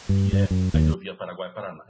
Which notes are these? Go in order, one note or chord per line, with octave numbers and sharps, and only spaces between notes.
G2
G2
F#2
D#2